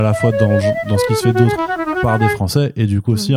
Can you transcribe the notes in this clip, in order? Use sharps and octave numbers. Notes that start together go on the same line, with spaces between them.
E5
C#5
C#5
D#5
E5
D#5
B4
A4
F#4
F#4
G#4
E4
F#4
E4
D#4
F#4
F#4
G#4